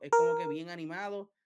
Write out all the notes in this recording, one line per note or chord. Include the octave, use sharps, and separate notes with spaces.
A#4